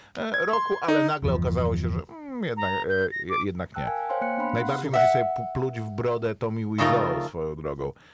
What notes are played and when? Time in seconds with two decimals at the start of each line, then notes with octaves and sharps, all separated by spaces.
0.34 G#6
0.53 C6
0.88 D#4
1.22 G1 E2 F3
2.57 A#5
2.89 G6
3.12 A#6
3.30 D6
3.74 G5 A5 E6 F#6
3.87 A#4 F5 G#5
4.09 C5 C#5 F5 G5 G#5 C6
4.21 A#3 F#6 C#7
4.37 B3 D4 F5 B5 C6
4.58 F#5 F#6
4.93 E5 F#5
6.78 F2 C#3 A3 D#4 F4 A#4